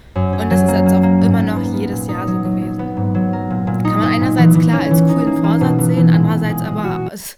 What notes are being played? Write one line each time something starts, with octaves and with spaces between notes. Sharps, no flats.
F#2
C#4
F#3
A#3
A#3
A#3
G#2
A#3
B3
B3
A#2
D#4
F#3
F#3
F#3
B3
G#2
F#3
A#4
A#2
A#2
D#4
A#2
A#2
E3
E3
C#4
E3
D#4
A#3
A#3
B2
E3
E3
A#2
A#2
G#3
G#3
F#4